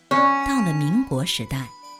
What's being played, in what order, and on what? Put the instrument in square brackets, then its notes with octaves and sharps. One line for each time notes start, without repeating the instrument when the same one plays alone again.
[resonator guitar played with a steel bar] C#4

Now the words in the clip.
到了民国时代，